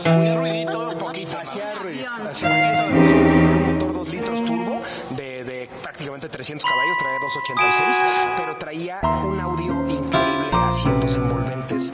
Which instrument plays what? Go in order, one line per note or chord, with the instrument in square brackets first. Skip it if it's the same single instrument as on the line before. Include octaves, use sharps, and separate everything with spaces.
[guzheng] E3
[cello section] D#3 F5
E2 E3 C4 C#4 D#4 G4
A#3
[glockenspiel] B5 C6 B6
[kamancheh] F#4 G#5 [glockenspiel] D#6 D7 E7
[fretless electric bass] D#2 [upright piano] E5 A#5 C6
[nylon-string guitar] C#4 C5
[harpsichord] E4 F4 G4
[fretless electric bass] A#1 [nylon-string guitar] F3 [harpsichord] C5 [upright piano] A#5 D6
[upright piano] C3 [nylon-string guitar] C#4 F#4 B4
[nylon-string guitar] C4 F4